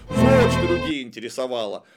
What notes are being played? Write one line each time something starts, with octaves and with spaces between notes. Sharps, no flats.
E2 B2 A3 C4 C5